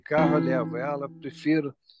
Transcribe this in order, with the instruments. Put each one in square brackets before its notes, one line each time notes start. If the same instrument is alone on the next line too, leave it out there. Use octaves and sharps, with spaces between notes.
[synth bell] E3 C4 D#4 E4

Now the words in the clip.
carro, eu levo ela, prefiro,